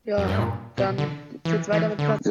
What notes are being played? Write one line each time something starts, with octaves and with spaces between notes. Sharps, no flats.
F#2
G2
A#2
B2
D3
E3
E3
D3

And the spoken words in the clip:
Ja, ja. dann geht's jetzt weiter mit Platz 3.